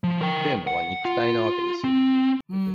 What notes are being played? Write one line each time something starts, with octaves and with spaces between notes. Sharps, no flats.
F3
A#4 G5
F#5
F4
C4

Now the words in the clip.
っていうのは肉体なわけですよ。